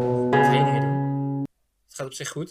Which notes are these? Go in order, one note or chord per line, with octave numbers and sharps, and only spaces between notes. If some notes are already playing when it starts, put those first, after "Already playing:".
Already playing: B2
C#3